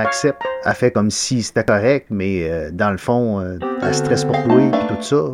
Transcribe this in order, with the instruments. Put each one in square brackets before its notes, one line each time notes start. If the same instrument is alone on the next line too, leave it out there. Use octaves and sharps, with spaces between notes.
[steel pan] C#5 F5
C5 A#5
[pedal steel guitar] B3 C4 [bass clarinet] G4
[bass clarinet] D3 [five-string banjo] F#4 A4 [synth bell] F6 G6
[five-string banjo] G4 G#4 F5 [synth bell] A#6 C7
[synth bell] A3 D#4 D#5 [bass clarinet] A#3 [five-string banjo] A5
[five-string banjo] A3 D4 B4 [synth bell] E5 F5 C#6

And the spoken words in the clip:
accepte elle fait comme si c'était correct, mais euh, dans le fond, euh, elle stresse pour toi, puis tout ça.